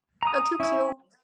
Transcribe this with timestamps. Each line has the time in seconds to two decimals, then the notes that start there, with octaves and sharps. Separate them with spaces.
0.23 A#5 D#6
0.60 C#4 E4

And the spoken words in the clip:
呃，QQ